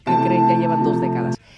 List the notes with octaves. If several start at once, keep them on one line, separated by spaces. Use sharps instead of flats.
C3 E3 A3 A5
C3 F3 A3